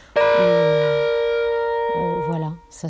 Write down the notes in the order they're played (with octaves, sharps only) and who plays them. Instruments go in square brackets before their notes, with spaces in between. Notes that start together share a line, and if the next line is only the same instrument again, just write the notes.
[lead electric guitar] A#4 B5 [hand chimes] D5